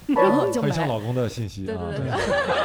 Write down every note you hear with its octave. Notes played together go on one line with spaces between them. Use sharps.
B4 C#5 D5 A5 B5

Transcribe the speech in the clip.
”然后就很像老公的信息啊，对对对对